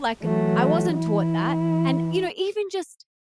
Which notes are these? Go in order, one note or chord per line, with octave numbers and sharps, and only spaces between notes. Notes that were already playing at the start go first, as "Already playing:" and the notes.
E3 F#3 A3
E4